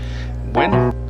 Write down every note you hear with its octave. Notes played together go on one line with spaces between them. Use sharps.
F4 D#5 G#5 A#5
B2 G4 E5 C6